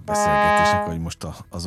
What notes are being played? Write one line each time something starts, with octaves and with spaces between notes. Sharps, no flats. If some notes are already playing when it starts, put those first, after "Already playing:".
G#3